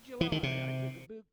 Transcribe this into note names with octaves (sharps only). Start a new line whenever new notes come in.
E3
D#3
C3